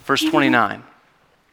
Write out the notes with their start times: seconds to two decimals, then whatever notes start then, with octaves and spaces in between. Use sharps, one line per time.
0.21 D#4
0.32 E4
0.43 D#4